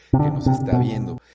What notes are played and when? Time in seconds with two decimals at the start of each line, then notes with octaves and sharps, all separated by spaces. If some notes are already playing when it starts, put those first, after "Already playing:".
0.13 C3
0.19 D3
0.46 C3
0.72 B2